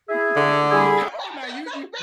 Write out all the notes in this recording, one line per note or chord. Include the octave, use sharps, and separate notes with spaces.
E4 G#4 E5
D3
G3 E4 G#4